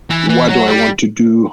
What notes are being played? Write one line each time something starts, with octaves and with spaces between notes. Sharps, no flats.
E3
E3
F#3
G3